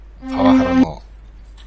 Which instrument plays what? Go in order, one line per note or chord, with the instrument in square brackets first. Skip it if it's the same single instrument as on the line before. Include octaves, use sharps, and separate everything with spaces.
[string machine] C4